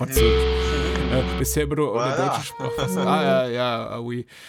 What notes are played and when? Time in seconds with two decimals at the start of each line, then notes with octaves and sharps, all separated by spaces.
0.16 C2 F2 F#3 A4
2.48 A#4
2.84 F#3